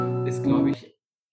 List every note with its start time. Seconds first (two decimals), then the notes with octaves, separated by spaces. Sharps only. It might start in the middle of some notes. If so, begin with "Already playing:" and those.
Already playing: B2 F#3 E6
0.44 F#2 C#3 E3